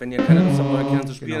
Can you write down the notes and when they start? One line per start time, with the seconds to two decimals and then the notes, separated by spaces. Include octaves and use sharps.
0.19 C4
0.28 E3
0.38 F#3
0.48 C#3